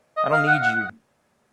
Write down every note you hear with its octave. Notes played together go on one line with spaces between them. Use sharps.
D#5
F5
F#5
F#5